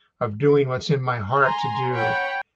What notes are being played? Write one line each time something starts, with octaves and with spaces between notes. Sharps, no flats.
G#5 A#5 C6
C#5 F#5 G5 B5